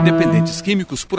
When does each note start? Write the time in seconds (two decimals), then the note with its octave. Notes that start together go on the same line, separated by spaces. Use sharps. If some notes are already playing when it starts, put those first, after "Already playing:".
Already playing: E3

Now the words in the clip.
dependentes químicos por